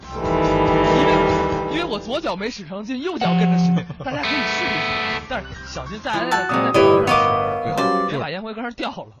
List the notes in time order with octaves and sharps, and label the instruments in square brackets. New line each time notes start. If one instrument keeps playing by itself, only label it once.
[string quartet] D#3 E3 G3 A3
[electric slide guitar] F3 F#5
[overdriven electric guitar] A3 B3
[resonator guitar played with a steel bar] F3 [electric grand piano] E4
[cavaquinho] F#4 A5 [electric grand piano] E6
[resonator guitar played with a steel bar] A#2 F#3 G#3 [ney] C4 [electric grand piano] D#6
[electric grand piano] G1 A2 B4 [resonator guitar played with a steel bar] G3 E4 C#5 [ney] G4 [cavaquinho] D#5
[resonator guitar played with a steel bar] B3 A#4 [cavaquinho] C#5 D#5 D6 [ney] F5
[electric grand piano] F#3 G3 C#4 [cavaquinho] C5 D5